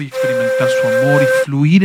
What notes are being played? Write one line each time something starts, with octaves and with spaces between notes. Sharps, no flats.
C5